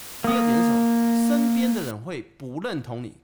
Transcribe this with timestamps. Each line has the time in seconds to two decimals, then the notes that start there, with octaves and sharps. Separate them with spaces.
0.24 A#3 D#6